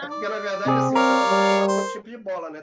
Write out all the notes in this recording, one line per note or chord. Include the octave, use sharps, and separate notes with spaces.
D5
C3 C4 G#4
A#4 C#5 D5 F5
G3
C5